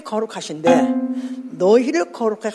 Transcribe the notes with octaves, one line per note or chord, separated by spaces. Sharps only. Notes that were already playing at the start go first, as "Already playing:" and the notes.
B3 C4 F5 G#5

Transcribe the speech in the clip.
거룩하신데 너희를 거룩하게